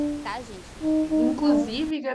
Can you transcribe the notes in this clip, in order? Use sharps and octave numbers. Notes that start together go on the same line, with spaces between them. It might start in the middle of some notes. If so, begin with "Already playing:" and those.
Already playing: D4
D#4
D#4
D4